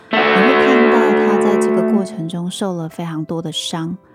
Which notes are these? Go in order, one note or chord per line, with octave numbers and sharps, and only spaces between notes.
A3 F#4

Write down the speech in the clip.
你会看到他在这个过程中受了非常多的伤。